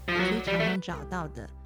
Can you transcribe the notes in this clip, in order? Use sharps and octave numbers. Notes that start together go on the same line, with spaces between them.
F3
F#3
G3
A3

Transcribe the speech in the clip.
所以常常找到的